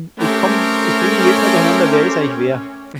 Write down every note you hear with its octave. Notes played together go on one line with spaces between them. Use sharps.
A3 C4 C#4 G4 A#4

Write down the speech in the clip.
ich komme, ich bringe die jetzt mal durcheinander, wer ist eigentlich wer.